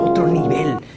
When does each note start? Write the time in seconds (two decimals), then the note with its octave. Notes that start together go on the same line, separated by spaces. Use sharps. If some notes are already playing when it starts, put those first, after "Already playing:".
Already playing: F#2 C#3 G#3 F4
0.35 F#4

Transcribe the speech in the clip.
otro nivel